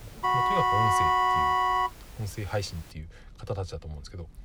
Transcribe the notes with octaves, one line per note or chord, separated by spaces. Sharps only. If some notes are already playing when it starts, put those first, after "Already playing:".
F#4 B5